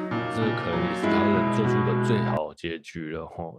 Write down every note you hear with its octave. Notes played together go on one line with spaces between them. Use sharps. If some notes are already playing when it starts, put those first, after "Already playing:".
Already playing: F#3 D#4
A#2
A#2
F#3
G#3 E4
B2
B2 F#4
G#3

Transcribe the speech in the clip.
这可能也是他人做出的最好结局了哈。